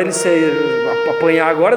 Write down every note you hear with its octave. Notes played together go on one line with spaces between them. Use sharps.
A#4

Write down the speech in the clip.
ele se apanhar agora